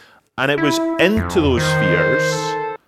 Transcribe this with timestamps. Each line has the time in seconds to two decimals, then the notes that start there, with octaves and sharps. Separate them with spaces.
0.58 E4
1.17 F2
1.57 D#3 C5
2.31 A4